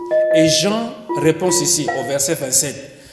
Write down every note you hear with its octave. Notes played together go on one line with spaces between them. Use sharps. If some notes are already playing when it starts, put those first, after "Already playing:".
Already playing: F4
D#5
C5 D#5
C5
F4
F4
C5 F5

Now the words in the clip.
Et Jean répond ceci au verset 27.